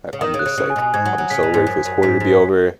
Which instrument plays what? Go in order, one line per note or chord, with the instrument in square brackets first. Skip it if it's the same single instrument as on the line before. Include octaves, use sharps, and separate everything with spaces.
[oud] C#3
[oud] D#3 [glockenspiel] D#6
[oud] C#3
[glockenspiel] F#6
[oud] C#3
C#3
[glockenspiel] G#5
[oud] B2
[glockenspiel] G#5
[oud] G#2 [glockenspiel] G#6
[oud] F#3
F#3
[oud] C#3 [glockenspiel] B6
[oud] B2
G#2
F#2
F#2
[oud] G#2 [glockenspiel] B6
[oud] G#2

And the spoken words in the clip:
Like, I'm just like, I'm so ready for this quarter to be over.